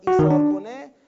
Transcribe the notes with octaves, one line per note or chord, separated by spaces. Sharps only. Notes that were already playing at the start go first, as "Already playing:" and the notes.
F#4
D#3
D4